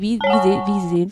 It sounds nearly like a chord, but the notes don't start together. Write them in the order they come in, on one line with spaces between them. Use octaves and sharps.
A5 C#5 G#5 F#5 C#6